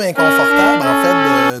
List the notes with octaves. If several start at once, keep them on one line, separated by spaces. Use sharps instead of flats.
C#4 A#4
D4
C#4 A4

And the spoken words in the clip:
inconfortable, en fait, de,